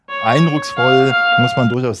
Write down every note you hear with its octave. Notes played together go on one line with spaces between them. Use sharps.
C#5
F5
F5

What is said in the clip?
Eindrucksvoll, muss man durchaus